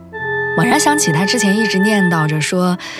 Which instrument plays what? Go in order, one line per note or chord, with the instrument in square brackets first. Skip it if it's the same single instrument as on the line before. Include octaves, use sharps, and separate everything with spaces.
[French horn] G#4 [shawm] A5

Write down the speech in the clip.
猛然想起他之前一直念叨着说